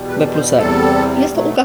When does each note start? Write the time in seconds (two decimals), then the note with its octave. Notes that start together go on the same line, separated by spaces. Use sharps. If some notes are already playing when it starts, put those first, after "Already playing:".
Already playing: E2 B2 G3
0.09 B4
0.34 C5
0.59 E2 C3 G3 A4
1.34 B2 F#3 A3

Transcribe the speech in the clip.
B plus R? Jest to ulga,